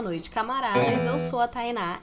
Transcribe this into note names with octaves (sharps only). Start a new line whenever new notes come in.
B2
C#3
A2
E2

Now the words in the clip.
noite, camaradas. Eu sou a Tainá